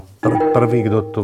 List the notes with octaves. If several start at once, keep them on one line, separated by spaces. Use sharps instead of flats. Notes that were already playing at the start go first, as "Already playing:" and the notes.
D#4
F4
G5
A#4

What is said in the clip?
pr- prvý, kto to